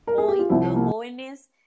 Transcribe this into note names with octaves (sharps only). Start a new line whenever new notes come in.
A#4
G#4
G4
F4
C2 C3 F3 E4
A#3